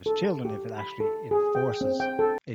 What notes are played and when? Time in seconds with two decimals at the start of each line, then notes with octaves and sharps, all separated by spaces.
0.06 A4
0.45 G4
0.78 B5
1.00 A4
1.31 G#4
1.55 G5
1.81 C4
2.00 G5
2.19 A4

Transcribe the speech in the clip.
its children, if it actually enforces a